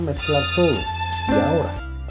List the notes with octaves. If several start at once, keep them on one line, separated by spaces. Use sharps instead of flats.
D#6 F6 A6
A5
C4 D4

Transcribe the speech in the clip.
mezclar todo y ahora